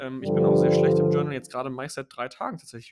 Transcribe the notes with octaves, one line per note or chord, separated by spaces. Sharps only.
G2 D3 F3 G3